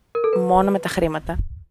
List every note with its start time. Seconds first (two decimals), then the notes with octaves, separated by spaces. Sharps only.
0.15 A#4
0.24 A4
0.33 B4